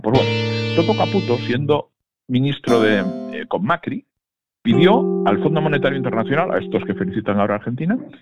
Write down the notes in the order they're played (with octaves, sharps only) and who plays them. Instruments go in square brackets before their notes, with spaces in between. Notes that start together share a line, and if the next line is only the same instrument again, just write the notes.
[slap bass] A2 [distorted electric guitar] D4 [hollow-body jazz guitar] A#4
[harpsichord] C3 F5 C6 [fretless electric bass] G#3 B3 C4
[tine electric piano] F#3 F4 G4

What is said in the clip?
Pues bueno, Toto Caputo, siendo ministro de, eh, con Macri, pidió al Fondo Monetario Internacional, a estos que felicitan ahora a Argentina,